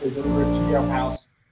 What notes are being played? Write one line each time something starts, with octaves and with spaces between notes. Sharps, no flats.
A#1 D4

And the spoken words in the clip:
They deliver it to your house.